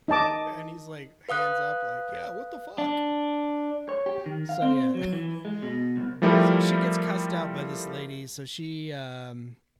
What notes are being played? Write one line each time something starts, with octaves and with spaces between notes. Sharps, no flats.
D#4 D#5 A5 D6
B4 F5 D#6 F#6
D4
C#5
G4
D#3
F5
C4
F#3
E3
G#3
B2
C2
F3 G3 A3 E4 G4 A#4